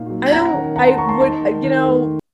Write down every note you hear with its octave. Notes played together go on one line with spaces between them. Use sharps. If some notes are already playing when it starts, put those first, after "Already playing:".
Already playing: A#2 A#3 D#4 F5
F#3
C#4 F#5 A#5
D#3
D#3 F#5 A#5
A5 C6
A#3 A#5 C#6
A5 C6
D#4 A5 C6
D#3
D#3
A3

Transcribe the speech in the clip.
I don't, I would, uh, you know,